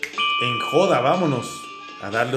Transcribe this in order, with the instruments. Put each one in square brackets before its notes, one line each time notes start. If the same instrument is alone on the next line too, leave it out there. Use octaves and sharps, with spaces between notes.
[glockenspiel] D6 D7 D#7 F#7 G7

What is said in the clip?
en joda, vámonos a darle